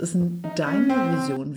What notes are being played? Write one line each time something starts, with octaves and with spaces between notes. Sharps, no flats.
D#4
C#4
C4
C4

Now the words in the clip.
ist denn deine Vision?